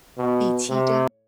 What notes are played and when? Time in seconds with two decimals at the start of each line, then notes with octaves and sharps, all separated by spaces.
0.18 B2
0.69 C3